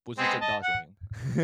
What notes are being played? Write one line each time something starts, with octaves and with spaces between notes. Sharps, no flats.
G#3 B3 C4
D#5 A5
F#5